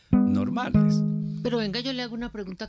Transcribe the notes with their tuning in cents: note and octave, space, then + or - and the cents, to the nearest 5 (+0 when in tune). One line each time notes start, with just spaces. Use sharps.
G3 +40 B3 +5
D#3 +25 G#3 +0